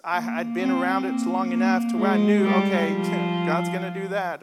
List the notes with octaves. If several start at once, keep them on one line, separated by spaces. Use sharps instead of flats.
A#3
C4
A#3
A#3
G#3
G3
F3